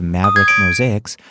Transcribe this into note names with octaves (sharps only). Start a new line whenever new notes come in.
D#6
G#6
D7